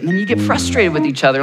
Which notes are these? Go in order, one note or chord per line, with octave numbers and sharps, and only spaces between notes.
A#6
G#2
F2
E5
D#4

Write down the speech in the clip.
And then you get frustrated with each other.